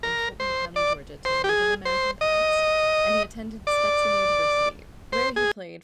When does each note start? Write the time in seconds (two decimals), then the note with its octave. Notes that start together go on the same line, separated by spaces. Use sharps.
0.03 A#4
0.40 C5
0.76 D5
1.25 C5
1.44 G4
1.49 G#4
1.85 C5
2.21 D#5
3.67 D5
5.12 C5
5.36 G#4